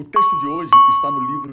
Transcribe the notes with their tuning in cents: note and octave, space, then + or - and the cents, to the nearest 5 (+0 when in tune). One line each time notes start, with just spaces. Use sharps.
C#6 +0
C#6 -5